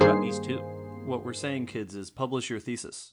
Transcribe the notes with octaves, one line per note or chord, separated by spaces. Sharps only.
G2 D#3 A#3 G#4 C5 C7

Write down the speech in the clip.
about these two What we're saying, kids, is publish your thesis.